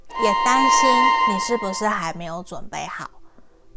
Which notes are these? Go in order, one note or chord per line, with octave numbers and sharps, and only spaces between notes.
A#5 C6